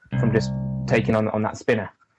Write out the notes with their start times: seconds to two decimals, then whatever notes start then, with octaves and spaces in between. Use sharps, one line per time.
0.12 C2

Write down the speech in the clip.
from just taking on on that spinner.